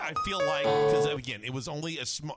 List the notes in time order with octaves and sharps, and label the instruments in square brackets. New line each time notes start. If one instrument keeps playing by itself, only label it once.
[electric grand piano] D#6
C#5
[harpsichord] A2 D3 A3